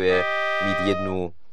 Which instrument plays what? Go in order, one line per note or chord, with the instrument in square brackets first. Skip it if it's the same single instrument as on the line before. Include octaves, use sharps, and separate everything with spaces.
[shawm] G4 [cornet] D#5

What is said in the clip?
je mít jednu